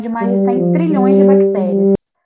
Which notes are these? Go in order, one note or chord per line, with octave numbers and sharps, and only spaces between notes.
G3
F3
G3
G3